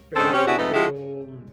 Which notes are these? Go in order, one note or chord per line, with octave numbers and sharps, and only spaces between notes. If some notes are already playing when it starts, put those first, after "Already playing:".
G#2 D3 D#3 C4 C#4 A4
C4 C#4 G4
B3 C#4 D4 E4 F#4 G#4
F2 G#2 A3 B3 D#4
C#3 F3 G#3 E4 F#4 G4